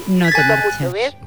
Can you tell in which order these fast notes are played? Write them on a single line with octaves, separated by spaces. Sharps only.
B6 G#6 A6 G#5 F#6